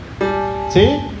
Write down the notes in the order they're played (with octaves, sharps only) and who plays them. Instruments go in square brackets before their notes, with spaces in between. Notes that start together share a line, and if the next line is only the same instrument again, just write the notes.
[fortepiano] G3 [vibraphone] G#5 A5